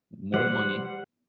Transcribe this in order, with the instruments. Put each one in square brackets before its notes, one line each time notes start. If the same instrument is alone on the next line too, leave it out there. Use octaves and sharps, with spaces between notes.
[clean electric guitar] G3 C5 [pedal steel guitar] F#5